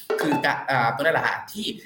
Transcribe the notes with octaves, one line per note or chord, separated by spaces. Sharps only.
A4
C#5
A5